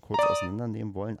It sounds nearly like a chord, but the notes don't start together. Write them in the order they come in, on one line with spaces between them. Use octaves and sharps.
A#5 D5 D#6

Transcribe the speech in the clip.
kurz auseinandernehmen wollen.